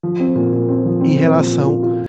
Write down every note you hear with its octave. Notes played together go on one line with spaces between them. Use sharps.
F3
C4
A#2
A#2
C4
F3
C4
C4
A#2
A#2
F4
F4